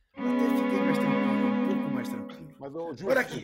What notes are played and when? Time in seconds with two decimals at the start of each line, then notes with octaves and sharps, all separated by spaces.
0.18 G#3 B3 C#4